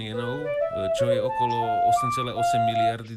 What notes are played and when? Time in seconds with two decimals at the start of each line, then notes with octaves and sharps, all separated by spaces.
0.13 B4
0.44 D5
0.60 E5
0.97 C#5
1.10 C5
1.27 A5
1.48 A5
1.61 F5
1.96 D6
2.36 F5
2.73 F5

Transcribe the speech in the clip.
jenov, e, čo je okolo 8,8 miliardy